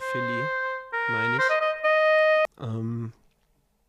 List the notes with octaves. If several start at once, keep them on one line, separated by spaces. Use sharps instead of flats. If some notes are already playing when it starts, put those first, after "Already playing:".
C5
A#4
C5
D#5
D#5
D#5